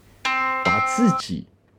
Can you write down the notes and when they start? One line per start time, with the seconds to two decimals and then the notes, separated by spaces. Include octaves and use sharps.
0.25 C4
0.65 C4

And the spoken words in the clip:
把自己